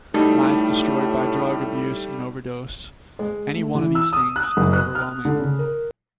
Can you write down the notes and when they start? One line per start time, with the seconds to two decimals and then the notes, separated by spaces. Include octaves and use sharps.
0.14 A2 G3 A3 D#4 F#4 A4
3.19 G#3
3.54 A3
3.75 E3
3.95 E6
4.13 D#6
4.36 F#6
4.57 F#1
4.73 F#6
4.95 F6
5.25 D3
5.40 C#3
5.59 A#4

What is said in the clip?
lives destroyed by drug abuse and overdose. Any one of these things is overwhelming.